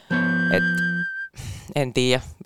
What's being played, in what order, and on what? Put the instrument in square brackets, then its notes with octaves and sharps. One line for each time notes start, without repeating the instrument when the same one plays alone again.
[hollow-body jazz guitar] F3 B3 C#5 [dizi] G6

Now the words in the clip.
Et, en tiedä,